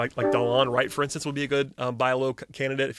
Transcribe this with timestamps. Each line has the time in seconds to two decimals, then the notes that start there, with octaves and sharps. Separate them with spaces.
0.22 D4 G4 D5